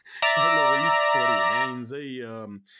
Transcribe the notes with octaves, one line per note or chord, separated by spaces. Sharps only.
D5 E5 A#5